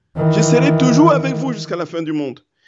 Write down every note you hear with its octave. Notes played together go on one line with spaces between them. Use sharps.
D#3 E3